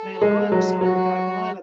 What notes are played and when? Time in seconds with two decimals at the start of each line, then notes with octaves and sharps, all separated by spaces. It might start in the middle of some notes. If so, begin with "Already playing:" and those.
Already playing: A4
0.21 G#3
0.52 F#3
0.81 F#3 F#4